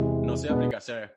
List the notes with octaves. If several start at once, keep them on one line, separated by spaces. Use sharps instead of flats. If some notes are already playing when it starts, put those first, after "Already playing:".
Already playing: E2 C3 E3 G#3
B2 G#3 B3 D4